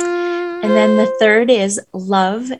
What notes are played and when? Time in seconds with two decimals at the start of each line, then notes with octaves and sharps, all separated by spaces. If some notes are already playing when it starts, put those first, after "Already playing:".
Already playing: F4
0.66 C5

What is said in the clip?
And then the third is love